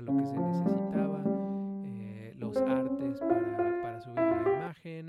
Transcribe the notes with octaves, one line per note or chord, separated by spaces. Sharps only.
C#3
F3
G3
G3
G3
G#3
C4
C4
C#4
C#4
E4
F4
F4
E4
F4
G4